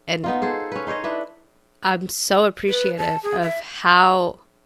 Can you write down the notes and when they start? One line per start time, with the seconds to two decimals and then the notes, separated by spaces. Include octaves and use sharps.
0.24 B3 D#4 F4
0.42 G#4 A4 C5
0.72 C#4 B4
0.87 D#4 C5 C#5 D#5
1.04 D4 E4 B4
2.68 B4
2.98 A5
3.23 G#4
3.42 E5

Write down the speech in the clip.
and I'm so appreciative of how